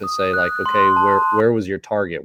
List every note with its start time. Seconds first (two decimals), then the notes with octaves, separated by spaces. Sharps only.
0.04 D#6
0.33 F#6
0.66 C6
0.96 A5